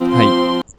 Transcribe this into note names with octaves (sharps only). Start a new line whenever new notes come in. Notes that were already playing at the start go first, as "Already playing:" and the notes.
Already playing: F3 C4
C6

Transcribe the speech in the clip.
はい。